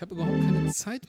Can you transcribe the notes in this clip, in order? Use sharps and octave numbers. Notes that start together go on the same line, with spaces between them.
D#2 D#3 G3 C4 A4 A5